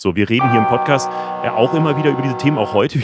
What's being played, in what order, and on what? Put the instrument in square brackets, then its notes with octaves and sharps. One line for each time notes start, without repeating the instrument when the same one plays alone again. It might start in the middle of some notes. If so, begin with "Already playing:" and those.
[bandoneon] B2 D#3 F#3 [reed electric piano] G5 D6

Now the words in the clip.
So, wir reden hier im Podcast äh, auch immer wieder über diese Themen, auch heute